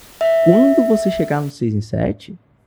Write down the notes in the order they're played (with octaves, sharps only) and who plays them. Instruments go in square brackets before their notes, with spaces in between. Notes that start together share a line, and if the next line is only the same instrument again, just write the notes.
[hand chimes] E5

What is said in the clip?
Quando você chegar no 6 em 7,